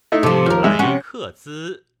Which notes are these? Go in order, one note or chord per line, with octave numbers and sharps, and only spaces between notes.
A3 D#4 E4
C3 F3 A4
D#2 F3 A#4
G#3 E5
C3 C#4 F#5